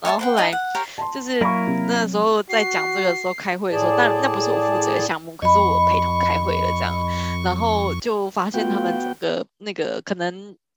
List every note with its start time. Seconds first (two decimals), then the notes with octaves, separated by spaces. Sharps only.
0.05 C#5 E5 G#5 A5
0.19 C5 F#5 G5
0.37 D#4 D#5 G5
0.53 F#5
0.75 G4 A#4 C#5
0.98 A5 C6
1.41 F#3 A#3 E4 A#4 F5 B5 C#6
1.67 C3
2.49 F#4 C7
3.72 A2 G#4 D5 A5
5.42 F2 D#5 B5 C#6
8.54 A3 B3 F4 F#4 G5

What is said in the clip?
然后后来就是那时候在讲这个时候开会的时候，但那不是我负责的项目，可是我陪同开会了这样，然后就发现他们整个那个可能